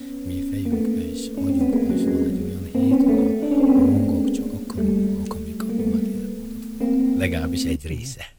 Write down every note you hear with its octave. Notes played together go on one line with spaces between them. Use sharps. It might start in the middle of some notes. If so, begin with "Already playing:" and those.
Already playing: B3 C#4
A#3
A3 B3
C#4
C4
B3
G#3 A#3
F#3 G#3
F#3 G#3
A#3 C4
B3 C#4
A3 B3
D4
C#4
C4
B3
G#3 A#3
G3 A3
A3
A#3
A3 B3
A#3 C4